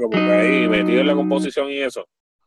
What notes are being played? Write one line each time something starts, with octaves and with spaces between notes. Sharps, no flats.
F#3 D#4